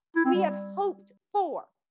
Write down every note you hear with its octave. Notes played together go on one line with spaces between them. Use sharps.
E4
C4
G3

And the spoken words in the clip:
we have hoped for.